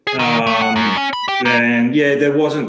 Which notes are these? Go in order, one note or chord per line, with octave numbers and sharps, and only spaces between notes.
G#4
D#3
A3
F#5
F#2
C#4
B5
G4
A#3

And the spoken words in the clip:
Um, and yeah, there wasn't.